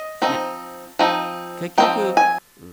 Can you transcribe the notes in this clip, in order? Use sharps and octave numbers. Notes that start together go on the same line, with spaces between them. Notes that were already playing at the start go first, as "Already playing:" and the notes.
Already playing: D#5
F3 C4 D#4
F3 C4 D#4
F3 C4 D#4 G5
G#5